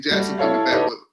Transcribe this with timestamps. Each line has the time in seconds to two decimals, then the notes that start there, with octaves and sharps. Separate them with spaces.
0.09 G3 A3 F#4
0.38 E4 A4 C#5 F5
0.71 D#4 G4 A4 B4 C#5 D#5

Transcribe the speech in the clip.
Jackson coming back. But